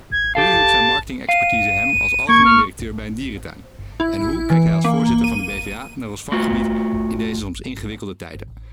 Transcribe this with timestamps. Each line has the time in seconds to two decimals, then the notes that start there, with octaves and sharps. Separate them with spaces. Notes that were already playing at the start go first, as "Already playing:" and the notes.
0.12 G#6
0.35 G4 A4 F5 A5
1.29 F5 D#7
2.29 A#3 C#6 G#6
2.45 F6
4.00 E4
4.50 E3
4.85 A#3
5.24 D#7
6.32 A3 F4 F#4